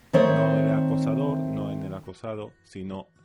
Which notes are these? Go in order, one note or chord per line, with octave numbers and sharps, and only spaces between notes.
D#3 A3 C4 C5 C#5